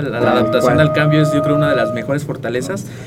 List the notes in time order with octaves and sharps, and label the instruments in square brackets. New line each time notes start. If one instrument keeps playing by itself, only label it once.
[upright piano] A#2 A#3 E4 [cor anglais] D#5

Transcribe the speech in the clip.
La, adaptación cual. al cambio es yo creo una de las mejores fortalezas